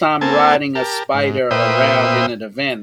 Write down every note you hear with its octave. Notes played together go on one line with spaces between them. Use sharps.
A#3 C4 A4 G#5 A5
G4 A#4 A5
G#2
A#2 B4 C5 E5 G5 D#6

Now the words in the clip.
time riding a Spyder around in an event.